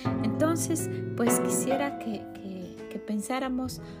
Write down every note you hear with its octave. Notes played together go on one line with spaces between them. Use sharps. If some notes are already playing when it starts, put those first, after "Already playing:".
A2 C3 F3
C3 F3 F#3 A3 B3
C5 F5 F#5